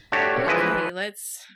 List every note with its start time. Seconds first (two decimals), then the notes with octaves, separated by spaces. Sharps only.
0.12 A3 D4 F#4 G4 C#5
0.47 E3 F3 G#3 E4 B4 D#5